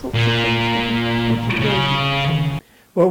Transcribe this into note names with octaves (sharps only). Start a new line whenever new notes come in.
A#2
C#3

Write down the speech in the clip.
sorts of things did you did you do? Well,